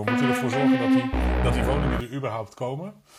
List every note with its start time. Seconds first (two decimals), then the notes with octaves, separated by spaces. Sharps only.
0.07 B3
0.52 C4
1.13 B1